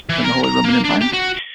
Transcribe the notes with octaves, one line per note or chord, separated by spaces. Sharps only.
E3
A#4
A#5
A#3
D4
G4
F#4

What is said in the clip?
and the Holy Roman Empire.